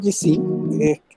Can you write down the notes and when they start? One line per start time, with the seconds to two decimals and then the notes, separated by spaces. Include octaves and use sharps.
0.22 D#3 F#3 A#3 D#4 F#4
0.65 E3 A3 D4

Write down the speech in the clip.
que sí. es